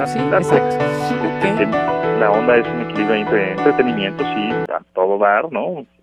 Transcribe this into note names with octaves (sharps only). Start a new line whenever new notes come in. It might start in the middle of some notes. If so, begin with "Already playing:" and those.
Already playing: D3 B3 F#4
D3 A4
A4
B3 F#4 B4
D3 D5
F#5
B3 F#4
A5
E3 A5
E5
D4 F#4 D5
B4
E3 A4
D4 F#4
E3
D4 F#4
E3 B4
D4 F#4
E3
D4 F#4
E3 A4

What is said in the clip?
Sí, exacto. exacto. Este, la onda es un equilibrio entre entretenimiento, sí, a todo dar, ¿no?